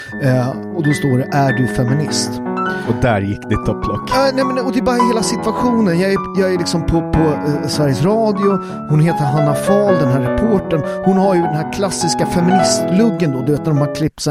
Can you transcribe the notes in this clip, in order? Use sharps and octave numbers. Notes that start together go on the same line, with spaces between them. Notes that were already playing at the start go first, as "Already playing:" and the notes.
Already playing: A6
G#2
G#2
G#2
F#3
A6
F#3 B6
G#2
F#3
G#2 A6
G#2
G#2
B2
B2
F#3
E6
C#2 F#6
B2
B2
B2
B2
D6
F#3
C#2 C#6
C#2
B5
C#2
F#3 C#6
F#3
F#3
F#3 B5
E2
E2
F#2
D3
F#3
F#3 D6
F#2
F#2
E3
E3
F#2
F#2
E3
F#2
F#3
C#3
D2 C#6
D6
F#3 E6
D2
F#3
C#2 G#5
C#2 F#5
E5
C#2
D5
C#2 C#5
B2 C#5
B2
B2 D5
E2
F#3
C#5
F#3 D5
F#3 F#5
F#5
E2 G#5
G#5
C#2 F#5
B2
B2
B2 G#5
C#2
B2
F#5
G#2 E5
E3
E3
E3
G#2
E3
C#3 D5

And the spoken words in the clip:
Eh, och då står det, är du feminist? Och där gick det topplock. Ja, nej, men, och det är bara hela situationen. Jag är, jag är liksom på, på eh, Sveriges Radio, hon heter Hanna Fahl, den här reportern. Hon har ju den här klassiska feministluggen då, du vet när de har klippt så